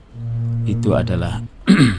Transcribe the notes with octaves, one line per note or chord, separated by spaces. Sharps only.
A#2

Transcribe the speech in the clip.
itu adalah